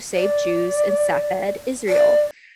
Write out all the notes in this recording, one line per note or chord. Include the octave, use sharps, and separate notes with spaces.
D5
D5